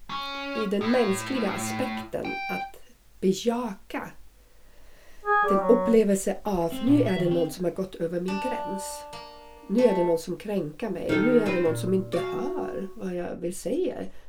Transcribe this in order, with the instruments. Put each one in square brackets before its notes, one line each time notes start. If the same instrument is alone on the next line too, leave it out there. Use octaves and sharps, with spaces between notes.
[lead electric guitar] C#4
A2 E4
G5
[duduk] G#4
G3
F#3
[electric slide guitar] C4
A#2
E5
D#3
C4
[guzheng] D4
A#3
A3
[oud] D#3 G3 A4 [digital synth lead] D#4
[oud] C4 F#4 B4
A#2
[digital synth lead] F#4 [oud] D5 F5